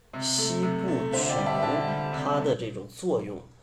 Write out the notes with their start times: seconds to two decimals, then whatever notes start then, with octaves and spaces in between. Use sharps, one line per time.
0.13 C3
0.38 A3
0.63 C3
0.88 A3
1.12 D3 C5 E5
1.29 D5 G5
1.38 G3
1.46 E5 A5
1.62 D3 E5 A5
1.88 G3
2.13 C3
2.38 A3